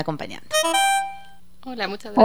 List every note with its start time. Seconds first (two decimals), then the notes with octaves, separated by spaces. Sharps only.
0.53 D#5
0.64 E4
0.74 G5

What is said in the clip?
acompañando. Hola, muchas gracias.